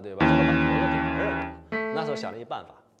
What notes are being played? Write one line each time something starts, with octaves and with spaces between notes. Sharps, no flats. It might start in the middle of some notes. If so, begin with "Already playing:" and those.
D#2 E3 C#4
A3 B6